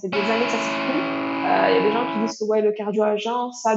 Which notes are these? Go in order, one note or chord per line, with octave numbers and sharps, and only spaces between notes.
C#4 E4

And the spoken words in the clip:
fait des années que ça circule. Euh, il y a des gens qui disent que ouais le cardio à jeun, ça